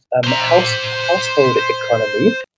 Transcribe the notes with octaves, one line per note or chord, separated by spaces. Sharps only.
C5 A#5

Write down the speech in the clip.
um, house household economy